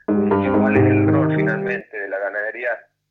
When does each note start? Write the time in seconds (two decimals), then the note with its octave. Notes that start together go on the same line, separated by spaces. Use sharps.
0.08 G#2
0.15 G3
0.31 G2
0.45 C4
0.54 G#2
0.75 G#2 C3
1.06 D#3
1.36 G3